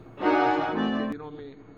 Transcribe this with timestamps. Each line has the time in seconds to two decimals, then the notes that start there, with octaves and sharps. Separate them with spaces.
0.19 D4 D#4 F#4 A#4 F#5 G#5
0.72 A3 C4 D5